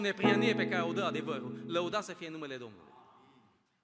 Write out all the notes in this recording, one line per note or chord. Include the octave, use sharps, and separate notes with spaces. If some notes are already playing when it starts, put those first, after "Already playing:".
C3 A3 B3 E4 G#4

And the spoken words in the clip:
neprienie pe care o dă adevărul. Lăuda să fie numele Domnului.